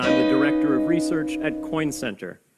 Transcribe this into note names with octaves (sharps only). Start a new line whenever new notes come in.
A#3 C#4 D#4 B4 D#5